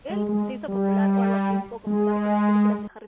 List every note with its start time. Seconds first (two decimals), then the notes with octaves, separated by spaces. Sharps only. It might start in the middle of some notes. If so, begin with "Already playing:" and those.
0.10 G#3
0.29 G#3
0.68 G3
1.87 G#3